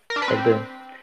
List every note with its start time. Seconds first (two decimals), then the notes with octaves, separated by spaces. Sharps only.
0.10 A#4
0.16 D4
0.22 B4
0.28 C4